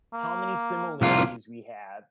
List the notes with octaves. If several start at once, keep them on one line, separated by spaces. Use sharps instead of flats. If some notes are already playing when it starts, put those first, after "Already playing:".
A#3
C2 A#3 F4